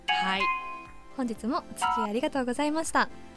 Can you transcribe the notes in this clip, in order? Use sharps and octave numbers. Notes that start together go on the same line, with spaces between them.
F#5 G#5 G#6 C#7 F7 F#7
C6 C7 D#7
F#5 A#5 B5 E6 F6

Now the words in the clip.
はい、本日もお付き合いありがとうございました。